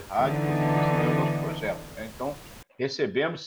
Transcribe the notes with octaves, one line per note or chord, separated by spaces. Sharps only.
D3 E3 B3 D#4